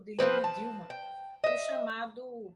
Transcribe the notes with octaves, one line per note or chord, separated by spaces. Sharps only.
F3 G3 C4 B4
A5
G5
D#5 E5